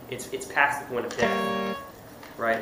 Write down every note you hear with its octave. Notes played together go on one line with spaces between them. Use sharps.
G3 A#3 C#5